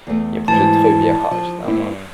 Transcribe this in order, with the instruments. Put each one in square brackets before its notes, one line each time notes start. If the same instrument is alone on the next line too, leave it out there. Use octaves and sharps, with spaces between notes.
[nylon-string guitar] E2 A3
[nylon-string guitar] G#2 E3 [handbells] A5
[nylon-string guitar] F3
A#3 C4 E4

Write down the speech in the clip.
也不是特别好，知道吗？嗯。